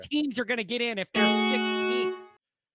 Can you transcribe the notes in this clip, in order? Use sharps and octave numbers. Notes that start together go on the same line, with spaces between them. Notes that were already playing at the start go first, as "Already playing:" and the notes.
A3 F#4 G#4 D#5 F#6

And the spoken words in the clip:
teams are going to get in if they're 16th.